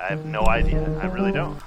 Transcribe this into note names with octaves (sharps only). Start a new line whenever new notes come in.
D#3
D#3
F#3
D#3
D#3
D#3
F#3
G3
D3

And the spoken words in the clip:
I have no idea. I really don't.